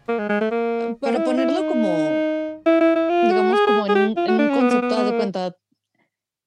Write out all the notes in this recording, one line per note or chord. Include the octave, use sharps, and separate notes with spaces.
A#3
G#3
G#3
A3
A#3
A#3
E4
D#4
E4
D#4
E4
E4
E4
F4
F#4
G#4
G#4
G#4
G4
F4
F#4
D4
C#4
B3
B3
B3
B3
A#3